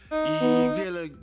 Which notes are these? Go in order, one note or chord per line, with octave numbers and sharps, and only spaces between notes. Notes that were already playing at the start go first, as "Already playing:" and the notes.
D#4
B3